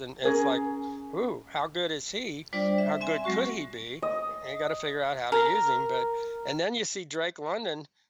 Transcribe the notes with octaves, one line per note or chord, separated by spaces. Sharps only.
C#4 G#4 A#4
G3 D4 F4 C5 D5 G5
E5
C4 E5 G#5
F#3 G#3 F#4 C#6
D#5
A#4